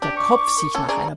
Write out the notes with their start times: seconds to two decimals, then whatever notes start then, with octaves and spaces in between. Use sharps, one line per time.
0.02 D4 G4
0.16 C#6 D6
0.57 A#4
0.75 A3 C#4 A4
0.89 G#4 D5 A#5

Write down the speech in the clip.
der Kopf sich nach einer